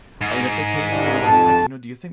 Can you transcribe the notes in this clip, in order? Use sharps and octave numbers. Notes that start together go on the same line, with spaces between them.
G#2
C2 G2
F2 A5